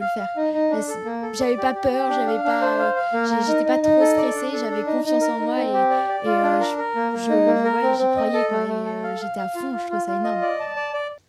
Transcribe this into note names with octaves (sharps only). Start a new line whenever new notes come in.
F5
F5
D#4
D#4
D4
A4
A#3
A4
D5
G4
G4
G4
D4
F5
D4
C5
F5
F5
A#3
A#4
D#4
D#4
D#4
A4
D5
D4
A4
D4
D#4
D#4
A#4
D#4
C4
G4
D5
D5
F4
D4
A#4
A#4
A#3
A#3
D#4
A#3
A#4
C4
C4
D#5
A4
A3
A3
A4
F5
F5
F5
F4
F4
F4
F4
D#5
D5
A5
D5
D5